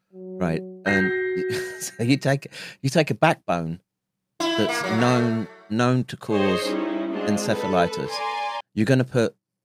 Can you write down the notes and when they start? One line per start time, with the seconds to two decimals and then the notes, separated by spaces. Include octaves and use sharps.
0.13 F#3
0.86 F#4 G6 A#6 C7
4.40 E4
4.69 A#3
4.84 F#3
4.98 A3
6.30 G#4 C5 C#5 D#5
6.63 G3 C#4 D#4 E4
7.10 G#3 C4 D4 F4 D#5
7.47 A4 B4
8.06 D5 G#5 A#5 C6 D6